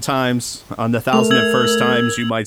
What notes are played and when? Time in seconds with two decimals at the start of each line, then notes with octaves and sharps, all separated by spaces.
1.13 A3 A#4 F7
1.31 E6 G#6 F#7